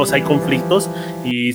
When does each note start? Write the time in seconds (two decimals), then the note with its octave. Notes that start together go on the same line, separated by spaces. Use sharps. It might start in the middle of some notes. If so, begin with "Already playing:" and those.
Already playing: G3
0.09 E3
0.26 E3
0.42 F3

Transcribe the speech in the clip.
O sea, hay conflictos y